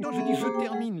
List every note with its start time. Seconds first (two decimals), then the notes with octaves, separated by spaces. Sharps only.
0.04 B3 A4 F#5
0.18 C4 C#4 G#4 A4 E5 F#5
0.40 A#3 G4 G#4 C5 A#5 D6
0.54 G5
0.71 G#3 G#4 F#5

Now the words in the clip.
Non, je dis je termine.